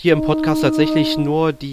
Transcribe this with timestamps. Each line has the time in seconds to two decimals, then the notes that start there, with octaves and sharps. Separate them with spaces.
0.11 D#4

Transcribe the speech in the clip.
hier im Podcast tatsächlich nur die